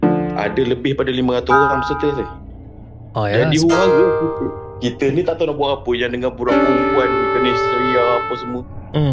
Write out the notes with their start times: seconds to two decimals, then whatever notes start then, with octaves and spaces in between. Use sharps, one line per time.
0.03 D3 F3
1.50 G#5 B5 D#6 F6 G6
3.69 G4 G#4 A#4 C5 D#5 F5
6.49 C#4 D4 G4 A4 D5